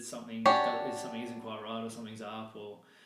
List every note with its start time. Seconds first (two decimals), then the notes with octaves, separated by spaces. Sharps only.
0.46 C#4 D4 F#4 G4 C#5